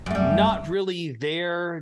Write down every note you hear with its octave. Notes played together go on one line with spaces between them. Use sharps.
F#2 G3 A3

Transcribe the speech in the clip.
not really there.